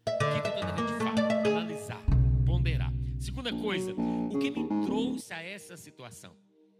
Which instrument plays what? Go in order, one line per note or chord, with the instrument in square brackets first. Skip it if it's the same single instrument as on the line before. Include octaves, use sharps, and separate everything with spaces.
[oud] E5
D3
E5
F#2
A#3
A3
D5
E5
G#4
[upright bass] B1 C#3
[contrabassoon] A#1
F#3
A#1
C#3
D#2
G#2
D1